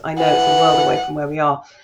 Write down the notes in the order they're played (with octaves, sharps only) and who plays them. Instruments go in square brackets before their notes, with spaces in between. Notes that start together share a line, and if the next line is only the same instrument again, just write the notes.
[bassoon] E3 [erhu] F#5